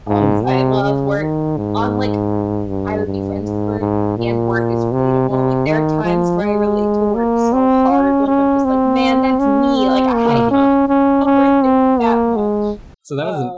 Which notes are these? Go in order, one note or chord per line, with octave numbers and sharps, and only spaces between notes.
G#2
C3
C#3
D#3
G#2
G2
G2
G#2
G#2
A#2
C3
C3
D#3
F3
G#3
A#3
C4
C#4
C#4
C4
C#4
C4
A#3
C#4
C#4
C#4
C4
A#3
G#3